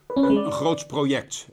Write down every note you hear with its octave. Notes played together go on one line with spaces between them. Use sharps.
B4
C#4
B4
G#3
D5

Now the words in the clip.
een, een groots project.